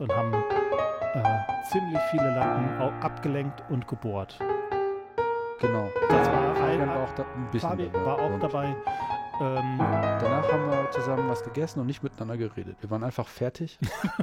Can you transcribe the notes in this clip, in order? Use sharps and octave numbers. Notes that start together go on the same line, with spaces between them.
C#5
G#4
G4
G#4
C#5
D#5
E5
G5
G5
G#5
E5
E5
A#1 A#2 G5
G4
G#4
G4
A#4
B4
B4
A#4
D#2 C#3 E3 G#4
G4
G4
G#4
A#4
G#4
G#4
G#4
G5
A#5
G#5
A#5
G#5
G#1 G#2 E3 G5
E5
D#5
C#5
C#5
B4
C#5
B4
A#4